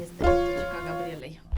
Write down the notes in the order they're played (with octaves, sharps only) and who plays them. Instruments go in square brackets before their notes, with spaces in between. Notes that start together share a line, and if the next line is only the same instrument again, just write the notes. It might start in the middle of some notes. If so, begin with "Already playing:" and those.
[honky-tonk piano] F4 C#5